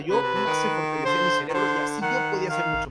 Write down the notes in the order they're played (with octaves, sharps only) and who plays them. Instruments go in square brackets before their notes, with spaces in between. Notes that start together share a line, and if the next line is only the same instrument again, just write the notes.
[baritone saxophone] C#3 [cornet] B4
[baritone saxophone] C3
C3
D#3
[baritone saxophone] D3 [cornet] C5
[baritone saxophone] D#3
[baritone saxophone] D3 [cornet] C5
[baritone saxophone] D#3 [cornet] F#5
[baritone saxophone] D#3 [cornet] F5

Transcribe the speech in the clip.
yo, más se fortalecía mi cerebro y así yo podía ser mucho